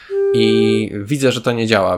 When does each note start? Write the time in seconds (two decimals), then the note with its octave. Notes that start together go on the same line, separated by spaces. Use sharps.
0.10 G4